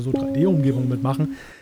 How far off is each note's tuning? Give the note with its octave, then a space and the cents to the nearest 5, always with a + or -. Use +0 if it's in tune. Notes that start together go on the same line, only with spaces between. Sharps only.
C#4 -30